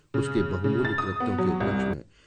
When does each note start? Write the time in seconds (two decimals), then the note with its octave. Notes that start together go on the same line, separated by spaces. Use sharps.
0.14 C#3
0.64 C#3
0.85 A6
0.98 D#6
1.20 B3
1.38 F#3
1.60 C2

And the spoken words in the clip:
उसके बहुमूल्य कृत्यों के उपलक्ष्य में